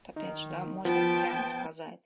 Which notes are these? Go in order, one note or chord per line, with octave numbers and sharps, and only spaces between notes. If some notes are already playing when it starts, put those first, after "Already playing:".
D#3
F3 B3 G5 A5